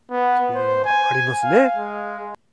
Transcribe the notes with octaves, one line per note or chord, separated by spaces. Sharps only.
B3
C5
G#5
F5
G#3